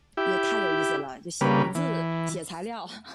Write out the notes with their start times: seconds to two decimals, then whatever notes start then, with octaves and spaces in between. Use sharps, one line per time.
0.17 E4 G4
1.41 C#3 G3 A#3 B4
1.75 E3